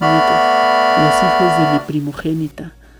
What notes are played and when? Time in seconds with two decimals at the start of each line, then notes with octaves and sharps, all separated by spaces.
0.01 A3 B3 F#4 D5 B5 F6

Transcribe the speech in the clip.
nietos, los hijos de mi primogénita,